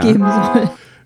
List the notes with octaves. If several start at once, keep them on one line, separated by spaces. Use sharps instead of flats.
B3 E4 G#4 C5